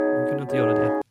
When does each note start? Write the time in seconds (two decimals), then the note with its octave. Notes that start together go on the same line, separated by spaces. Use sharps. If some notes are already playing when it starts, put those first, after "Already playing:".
Already playing: B2 D#4 G#4 C#5
0.48 B2 D#4 G#4 C#5
0.80 C#3